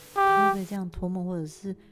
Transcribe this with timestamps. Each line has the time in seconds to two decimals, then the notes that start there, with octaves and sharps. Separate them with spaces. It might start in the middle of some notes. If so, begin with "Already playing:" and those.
0.17 G4